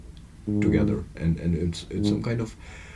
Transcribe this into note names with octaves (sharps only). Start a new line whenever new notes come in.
G#2
G#2